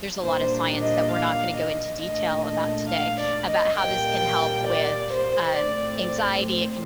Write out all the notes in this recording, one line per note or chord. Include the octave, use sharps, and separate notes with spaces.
A#2 G3 A#3 D4 C5
D#5
F5
D#5
A#2 A3 D4 D#5
D#5
F5
D5
D#5
A#2 G3 A#3 G5
D5
C5
A2 A3 C4 D5
D5
C5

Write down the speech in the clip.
There's a lot of science that we're not going to go into detail about today about how this can help with um, anxiety, it can